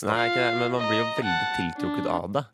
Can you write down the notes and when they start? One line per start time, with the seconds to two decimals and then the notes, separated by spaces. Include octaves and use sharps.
0.11 F4 F5
0.77 D#5 A#5
1.24 F#5 A5
1.77 D4